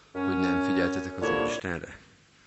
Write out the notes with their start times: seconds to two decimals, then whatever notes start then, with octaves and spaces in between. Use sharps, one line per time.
0.15 F#2 C#4
1.22 C2 A#2 D3 A#3 E4 C#5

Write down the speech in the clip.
hogy nem figyeltetek az Úristenre.